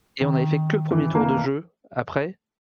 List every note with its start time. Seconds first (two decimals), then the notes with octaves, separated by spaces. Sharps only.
0.20 D#3
0.91 E3
1.15 A#3